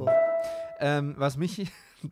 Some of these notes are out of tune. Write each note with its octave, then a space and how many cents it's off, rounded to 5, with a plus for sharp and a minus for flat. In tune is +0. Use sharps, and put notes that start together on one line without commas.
E5 +5